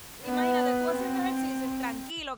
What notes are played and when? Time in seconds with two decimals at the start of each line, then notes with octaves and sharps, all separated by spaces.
0.23 B3
0.90 C4